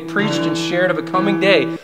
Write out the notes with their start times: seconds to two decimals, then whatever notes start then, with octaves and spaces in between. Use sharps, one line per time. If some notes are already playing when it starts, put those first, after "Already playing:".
Already playing: E3
0.19 D3
0.30 E3
1.14 E3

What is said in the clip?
preached and shared of a coming day